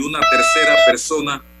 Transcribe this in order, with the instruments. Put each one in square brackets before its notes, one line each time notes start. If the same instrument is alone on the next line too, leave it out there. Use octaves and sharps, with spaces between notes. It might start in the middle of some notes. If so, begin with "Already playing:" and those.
[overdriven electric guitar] E5